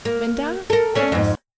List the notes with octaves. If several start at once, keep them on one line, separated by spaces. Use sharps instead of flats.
A#3
A4 A#4
A3 C#4 D4
F2 G#2